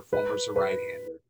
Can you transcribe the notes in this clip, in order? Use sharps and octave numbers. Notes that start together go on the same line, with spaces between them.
B4
B4